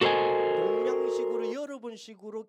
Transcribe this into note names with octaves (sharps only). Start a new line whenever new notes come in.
F#4 A4 A#4 C5 D#5 G#5